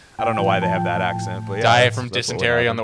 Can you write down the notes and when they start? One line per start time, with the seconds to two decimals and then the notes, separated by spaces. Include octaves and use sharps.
0.19 A2 G5
0.34 F3 G5
0.48 G5
0.57 A2 A5
0.77 F3 G5
0.96 A2
1.15 A2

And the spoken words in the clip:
I don't know why they have that accent, but yeah, die from dysentery on the